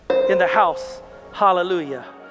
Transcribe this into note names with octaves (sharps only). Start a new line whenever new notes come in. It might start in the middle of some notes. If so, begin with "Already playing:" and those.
C5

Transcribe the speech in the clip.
in the house. Hallelujah.